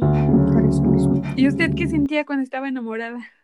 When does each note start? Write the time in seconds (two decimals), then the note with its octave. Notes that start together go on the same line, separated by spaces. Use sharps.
0.02 D2
0.29 C#3 F#3
0.56 D2
0.84 C#3 F#3
1.12 D2
1.39 C#3 G3
1.66 D2